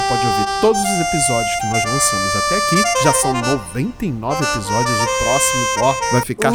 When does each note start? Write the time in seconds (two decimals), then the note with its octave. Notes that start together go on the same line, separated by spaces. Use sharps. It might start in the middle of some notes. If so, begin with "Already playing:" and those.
Already playing: G4
0.46 G4
0.72 G5
0.85 F5
1.60 G5
1.73 F5
1.86 D5
2.76 D5
2.85 F5
2.95 C5
3.05 A#4
3.14 C5
3.23 G4
3.33 F4
3.42 D4
4.29 C4
4.41 D4
4.66 A#4
4.86 D5
5.00 A#4
5.06 C5
5.77 A#4
5.81 C5
6.01 A#4